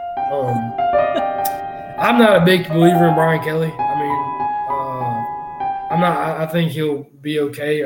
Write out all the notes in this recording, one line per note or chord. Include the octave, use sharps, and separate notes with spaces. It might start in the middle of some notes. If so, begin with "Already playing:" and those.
Already playing: F5
G5
G5
F5
D5
D#5
G5
G5
G#5
D#5
F5
G5
G#5
B5
G#5
B5
G#5
B5
G#5
G5
G#5